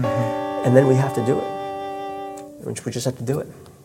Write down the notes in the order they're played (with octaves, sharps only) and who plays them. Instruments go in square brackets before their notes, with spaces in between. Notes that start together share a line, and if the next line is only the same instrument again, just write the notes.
[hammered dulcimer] D4 [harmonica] G4 [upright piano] C#5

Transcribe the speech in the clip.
Mm-hmm. And then we have to do it. We just have to do it.